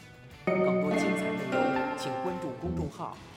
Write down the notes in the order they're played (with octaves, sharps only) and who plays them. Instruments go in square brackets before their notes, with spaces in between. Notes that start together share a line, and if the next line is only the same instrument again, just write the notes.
[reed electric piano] F#3 D#5 [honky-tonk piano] C#7
[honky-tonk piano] A3 D4 C7
[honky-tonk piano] C4 G4 [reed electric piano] F6
[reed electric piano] A5
E2